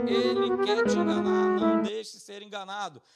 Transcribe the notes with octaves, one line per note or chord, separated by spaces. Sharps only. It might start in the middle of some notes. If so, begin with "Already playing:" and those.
Already playing: A#3 B3
G4
F#4
G4
F#4
G4
G#4
A#4
G#3 B4
F4
E4
F4
F#4
A3 E4